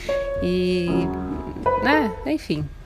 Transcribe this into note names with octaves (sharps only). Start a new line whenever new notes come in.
C#5
F#2 C#3 F#3
B4
A4